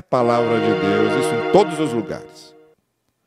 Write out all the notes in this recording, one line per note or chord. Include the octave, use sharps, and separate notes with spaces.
D#3 F#4 F5